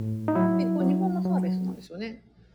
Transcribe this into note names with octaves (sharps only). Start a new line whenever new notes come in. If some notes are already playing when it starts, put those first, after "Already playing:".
Already playing: A2
D#4
F#3 E4
F#3
F#3